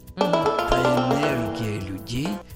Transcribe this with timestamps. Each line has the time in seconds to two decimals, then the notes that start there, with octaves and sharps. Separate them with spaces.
0.21 D4
0.33 E4
0.46 A4
0.59 F4
0.72 F4
0.85 D4
0.97 C4
1.11 A#3
1.23 E3
2.25 F3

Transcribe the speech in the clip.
та энергия людей,